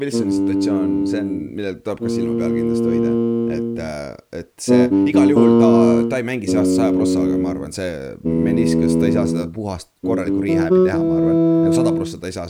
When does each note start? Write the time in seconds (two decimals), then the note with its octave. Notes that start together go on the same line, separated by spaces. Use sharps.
0.13 A#2
0.23 G2
2.02 A#2
4.68 B2
4.91 G2
5.14 G2
5.36 A#2
6.47 F#2
8.25 E2
10.03 F#2
10.26 G2
10.48 E3
10.70 F#3
10.93 E3